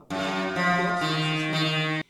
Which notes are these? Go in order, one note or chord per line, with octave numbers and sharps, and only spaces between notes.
F#2
F3
D#3
D#3